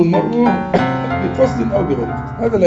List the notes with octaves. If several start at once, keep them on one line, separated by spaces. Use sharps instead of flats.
D#3 A5
F#3 G5
C3 F#5
F2 F5
C#2 F#5
C#2 F#5
F#5
B2 F5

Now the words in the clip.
المرء بقصد أو بغير قصد. هذا لا